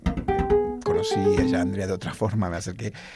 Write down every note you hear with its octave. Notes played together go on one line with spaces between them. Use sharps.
A#3
B3
C4 G4
C4
B3 G#4
G#4
A4
G4
G#4
C4 A4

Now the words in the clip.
eh, conocí a ella, Andrea de otra forma, me acerqué